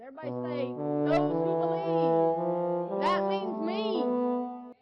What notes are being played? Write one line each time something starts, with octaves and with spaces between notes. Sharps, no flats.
B2
D3
E3
E3
F3
G3
A3
B3